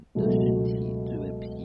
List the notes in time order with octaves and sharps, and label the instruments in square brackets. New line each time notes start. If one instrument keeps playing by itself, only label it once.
[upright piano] C#2 B2 F#3 A3